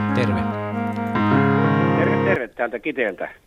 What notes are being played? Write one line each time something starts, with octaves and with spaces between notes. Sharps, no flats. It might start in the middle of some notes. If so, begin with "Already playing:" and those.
Already playing: G#2
C#4
A#3
G#3
A#3
A#3
G#2 D#4 F4
C#3
G#4
A#4
D#3
F3
D#3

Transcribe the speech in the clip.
Terve. Terve, terve täältä Kiteeltä.